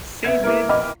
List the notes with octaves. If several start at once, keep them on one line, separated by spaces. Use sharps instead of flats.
B3 E5 G#6
A#3 E4 A#4
D#5 G5 B5 D6 F6